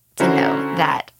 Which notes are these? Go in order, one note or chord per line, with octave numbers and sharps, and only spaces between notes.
D3 C#4 E4 F#4 C5 A#5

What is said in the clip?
to know that